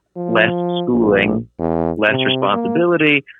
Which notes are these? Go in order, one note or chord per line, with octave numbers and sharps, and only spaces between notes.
F3
A#1
E2
C3
A#3